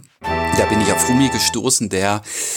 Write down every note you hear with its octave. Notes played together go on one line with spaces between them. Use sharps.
E2 G4 E5 A5